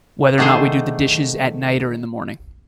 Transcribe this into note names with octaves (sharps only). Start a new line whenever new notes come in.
D3 D#3 A3 G#4 C5